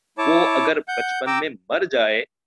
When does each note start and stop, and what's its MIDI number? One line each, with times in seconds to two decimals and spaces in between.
0.18 0.67 64
0.18 0.67 73
0.18 0.67 81
0.18 0.67 86
0.88 1.19 78
0.88 1.19 91
1.27 1.39 79
1.27 1.39 82
1.27 1.39 86
1.27 1.39 88